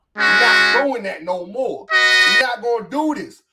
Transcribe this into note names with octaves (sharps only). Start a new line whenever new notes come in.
G#3 C#4 F#4
F#4 B4 D#5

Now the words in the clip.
We're not doing that no more. We're not gonna do this.